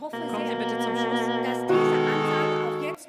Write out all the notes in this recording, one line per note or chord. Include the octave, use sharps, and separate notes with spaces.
B2 A#3
D#3 G#3 F#4 A4